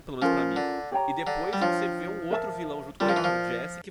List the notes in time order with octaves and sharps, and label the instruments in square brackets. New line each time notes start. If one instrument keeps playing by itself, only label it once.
[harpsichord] F3 [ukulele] C#4 F4 A#4
[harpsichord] D3
[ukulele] G4 C#5 G5 A#5
[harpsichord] D3
G3
[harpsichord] F3 [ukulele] D4 F4 C#5 G5
[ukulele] A#4 E5 A5
[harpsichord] G3 [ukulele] F4 A#4 D5 A5
[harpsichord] F3
E3
F3